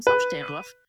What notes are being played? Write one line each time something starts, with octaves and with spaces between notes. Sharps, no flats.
B4